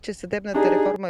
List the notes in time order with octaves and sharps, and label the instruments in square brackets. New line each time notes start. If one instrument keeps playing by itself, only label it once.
[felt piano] D4 D#4 [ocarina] G4 [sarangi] G#4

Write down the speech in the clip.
че съдебната реформа